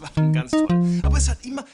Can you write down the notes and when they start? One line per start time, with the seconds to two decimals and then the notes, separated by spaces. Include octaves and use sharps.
0.17 D#3
0.53 D#4
0.70 F3
1.04 C#2